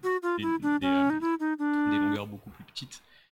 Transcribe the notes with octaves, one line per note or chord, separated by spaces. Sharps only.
F#4
F4
E4
D4
C#4
D#4
E4
D#4
D4